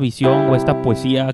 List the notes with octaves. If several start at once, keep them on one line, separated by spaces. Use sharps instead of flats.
G3 E4 G4
C3